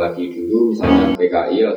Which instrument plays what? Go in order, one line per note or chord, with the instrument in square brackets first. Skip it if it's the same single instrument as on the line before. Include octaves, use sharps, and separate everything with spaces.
[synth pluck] D#2 G#2 [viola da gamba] E3 B3 C#4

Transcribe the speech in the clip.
lagi dulu misalnya PKI